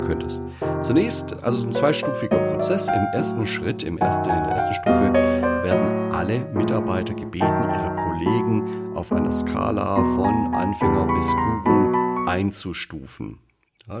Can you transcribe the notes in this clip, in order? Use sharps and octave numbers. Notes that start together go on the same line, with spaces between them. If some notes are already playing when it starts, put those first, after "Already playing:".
Already playing: E2 C3 F3
F2 C3 D#3
A#2 G3
B4 C#5
C5 D5
G#2 D#3 F#3 C#5 D#5
D5 E5
F5 G5
A2 F#3
F#2 D#3 F#3 F#5 G#5
F#5 G#5
F#5
F5 G5
E2 B2 G3 D#5 F5
C#5 D#5
C5 D5
A2 F#3 C#5 D#5
A2 F3 G#3
F#2 D#3 F#3 G5 A5
G5 A5
G#5 A#5
A2 F#3 A5 B5
E2 B2 G#3
E2 B2 F#3 A#5 C6
G#5 A#5
G#5 A#5
E2 C#3 E3 G3 A5 B5
B5 C#6
B5
A#5 C6
B2 F#3 A5 B5
A5 B5
C#6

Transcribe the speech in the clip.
könntest. Zunächst, also ein zweistufiger Prozess. Im ersten Schritt, im ersten, in der ersten Stufe werden alle Mitarbeiter gebeten, ihre Kollegen auf einer Skala von Anfänger bis Guru einzustufen. Ja,